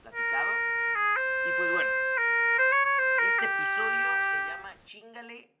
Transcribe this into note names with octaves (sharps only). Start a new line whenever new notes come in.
A#4
G#4
C5
A#4
C5
C#5
C#5
C5
A#4
G4